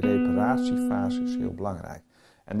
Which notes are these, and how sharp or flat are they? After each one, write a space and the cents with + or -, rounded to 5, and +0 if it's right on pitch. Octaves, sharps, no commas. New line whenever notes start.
B3 +10